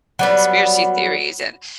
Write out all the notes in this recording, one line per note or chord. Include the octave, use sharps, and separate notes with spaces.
F#3 G3 B3